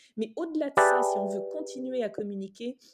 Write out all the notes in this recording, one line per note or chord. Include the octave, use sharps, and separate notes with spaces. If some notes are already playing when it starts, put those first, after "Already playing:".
G4 G#4 B4 D5 E5 A5